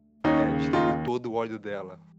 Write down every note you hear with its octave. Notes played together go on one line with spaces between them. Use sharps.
D#2 C#4 D#4
C#3
D#2 D#4 F4